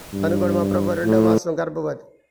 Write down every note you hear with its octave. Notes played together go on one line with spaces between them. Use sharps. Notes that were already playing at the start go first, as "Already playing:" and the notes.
G2
A2